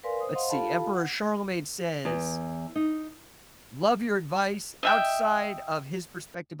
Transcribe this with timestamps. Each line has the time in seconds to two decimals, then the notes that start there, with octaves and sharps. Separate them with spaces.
0.03 A#4 B4 D5 F5 G#5 C6
0.20 C5 D#6
0.34 C5 D#5 F5 F#5 C6
0.49 F4 G4 A4 F5 A5 B5
0.94 F#5
2.05 E2
2.76 D#4
4.83 D#5 E5 G5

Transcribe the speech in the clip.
let's see. Emperor Charlemagne says, Love your advice outside of his perspective